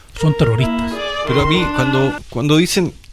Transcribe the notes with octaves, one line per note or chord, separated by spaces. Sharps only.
A#4
A#3 E4
G#4 D5
D#3 C6
D4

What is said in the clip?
son terroristas. Pero a mí, cuando, cuando dicen